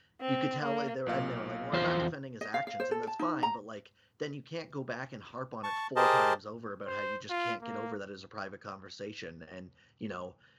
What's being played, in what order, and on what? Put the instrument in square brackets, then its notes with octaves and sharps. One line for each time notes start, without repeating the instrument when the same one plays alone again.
[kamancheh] C4
A#3
[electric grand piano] B1 A#2 F5
[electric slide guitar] E2 F4 C5
[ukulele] D#5
F5
F5
C5
A4
A5
D#4
A#5
[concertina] A5 C#6
G4 G#4 A#4 C5 D#5 A5
[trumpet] C5
F4
A#3